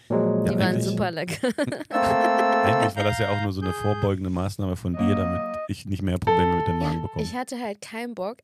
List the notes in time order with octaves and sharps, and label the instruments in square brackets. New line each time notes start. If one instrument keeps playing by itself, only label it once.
[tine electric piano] A#2 F3 F#3 G#3
[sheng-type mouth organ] A3 A#3 C4 A4 E6
F5 A#5 G6
G#4 G6
[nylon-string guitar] F#3 A#3 F#5 [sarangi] D#5
[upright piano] A4